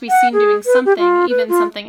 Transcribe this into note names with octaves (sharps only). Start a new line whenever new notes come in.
F#5
G#4
B4
G4
F4
B4
F4